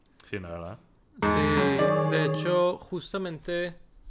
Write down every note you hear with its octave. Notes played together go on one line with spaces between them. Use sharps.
E2 G#2 A5
F#2
D#3 G#4 C#5 D5